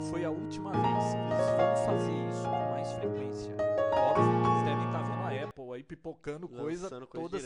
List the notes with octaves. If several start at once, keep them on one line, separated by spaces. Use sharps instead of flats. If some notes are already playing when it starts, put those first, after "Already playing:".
Already playing: G#2 D#3 G#3 A#5
A#2 F3 G#3 G#5
A#5
D#5 G#5
D#5
C#5
D#5
C#5 F5
A#2 F3 G#3
G#5
F5
D#5 G#5
G#2 G#3
D#5
C#5
A#5
D#5 G#5
A#2 F3 G#3 G#5 C#6
G#5 C#6
G#3